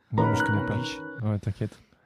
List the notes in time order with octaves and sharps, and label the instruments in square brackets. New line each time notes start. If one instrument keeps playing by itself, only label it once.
[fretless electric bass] D#3 [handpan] C#4 A#4 B4 [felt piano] A#5
[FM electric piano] F#6